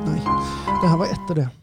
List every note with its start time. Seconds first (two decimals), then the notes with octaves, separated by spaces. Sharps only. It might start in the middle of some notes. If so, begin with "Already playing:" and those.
Already playing: D#2 G#3
0.26 C#2 C6
0.67 G3 B5
0.75 C6
0.83 B5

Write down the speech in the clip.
Nei, det her var etter det.